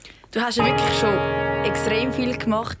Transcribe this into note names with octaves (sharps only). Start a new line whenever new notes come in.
E2 B2 D3 G#3 A#3 C#4 G#4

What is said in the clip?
Du hast ja wirklich schon extrem viel gemacht.